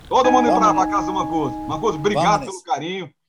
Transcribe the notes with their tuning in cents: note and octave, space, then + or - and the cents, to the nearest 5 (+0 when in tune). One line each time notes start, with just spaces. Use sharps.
D#4 +0 G#5 +0